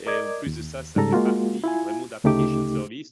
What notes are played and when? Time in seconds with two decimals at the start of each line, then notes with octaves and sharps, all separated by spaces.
0.06 A#4 D5 D#5 D6 G#6
0.46 D#2
0.96 G#2 C#3 G3 A4 A#5
1.13 G#3 A#3 F4 F#4
1.64 E4 F4 G#5
2.24 D2 C#3 A3 D#4 G4 D6